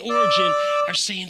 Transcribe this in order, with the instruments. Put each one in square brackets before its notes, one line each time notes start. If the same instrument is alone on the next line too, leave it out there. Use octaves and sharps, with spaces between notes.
[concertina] D5 D6 E6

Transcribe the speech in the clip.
origin are saying,